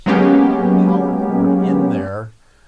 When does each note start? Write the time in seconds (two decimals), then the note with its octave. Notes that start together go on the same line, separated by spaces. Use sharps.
0.06 F#3 G#3 A#3 B3 C#4 G4